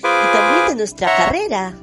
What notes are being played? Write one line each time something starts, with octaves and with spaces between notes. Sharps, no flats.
F4 G#4 B4 C5 G#5 D6
C#5 E5 F#5 A#5 C6 C#6